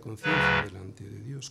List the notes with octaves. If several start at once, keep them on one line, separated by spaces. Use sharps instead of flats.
D2 C#3 F#3 B4